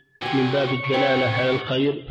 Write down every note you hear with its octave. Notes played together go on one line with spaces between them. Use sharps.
A#2 D3 F#4 G4 G#5
C#6
C#3 B3 C4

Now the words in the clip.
من باب الدلالة على الخير